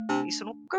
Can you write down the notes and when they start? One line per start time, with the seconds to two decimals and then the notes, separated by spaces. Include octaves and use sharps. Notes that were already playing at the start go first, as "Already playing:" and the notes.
Already playing: A3
0.09 C3 D4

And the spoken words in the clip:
isso nunca